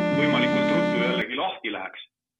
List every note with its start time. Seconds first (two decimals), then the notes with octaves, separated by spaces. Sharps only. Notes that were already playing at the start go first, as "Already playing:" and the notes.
Already playing: F3 G#3 D4
0.11 C#3
0.31 B3
0.52 G#3
0.73 F3
0.93 F#3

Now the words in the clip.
võimalikult ruttu jällegi lahti läheks.